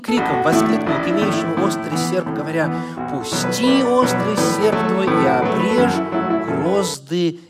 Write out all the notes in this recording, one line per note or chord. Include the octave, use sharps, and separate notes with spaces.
A4
A1 F#4
F#4
F#4
A2 A3 E4
D4
A1 E4
D4
E4
A2 A3
E4
A2
E3 B3
A2
E3 B3
B1 F#4
A4
B2 F#3 B3
B4
B4
B1 D5
D5
B2 F#3 B3 B4
D5
A2 B4
A4
F#3 A3
A4
A2 B4
A4
F#4
F#3 A3 B4
B4
A4
F#2 F#4
E4
F#3 A3 E4
F#4
E4
F#2 A4
B4
A4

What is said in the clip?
криком воскликнул к имеющему острый серп, говоря, «Пусти острый серп твой и обрежь грозды